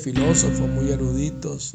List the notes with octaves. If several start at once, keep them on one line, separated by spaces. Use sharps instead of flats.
B1 C3 C4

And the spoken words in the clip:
filósofos, muy eruditos,